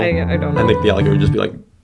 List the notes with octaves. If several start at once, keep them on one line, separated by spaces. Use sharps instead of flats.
F2
D3
F2 B4
F2
D3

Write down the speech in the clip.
I, I don't know. I think the alligator would just be like,